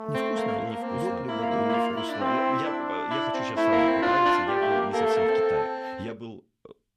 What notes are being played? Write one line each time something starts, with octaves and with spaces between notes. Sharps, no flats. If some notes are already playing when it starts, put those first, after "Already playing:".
Already playing: A3
C4
A#3
A#3
A#3
A#3
A#3 C4
C4
A#3 E4
F4
E4
E4
F4
E4
D4
C4 E4
D4
E4
C4
A3 E4
A#3
C4
D4 F4
D4
G4
A3
A#3
A#3 A4
A3
A#3
C4